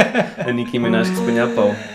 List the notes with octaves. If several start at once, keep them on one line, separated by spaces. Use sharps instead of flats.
C6
F#3
A#3